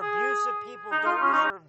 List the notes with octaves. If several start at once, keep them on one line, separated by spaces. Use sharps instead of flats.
G#4
D#4
F4
C#4
D#4